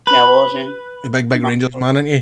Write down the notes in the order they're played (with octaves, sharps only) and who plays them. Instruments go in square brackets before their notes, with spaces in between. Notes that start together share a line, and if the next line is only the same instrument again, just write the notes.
[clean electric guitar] B4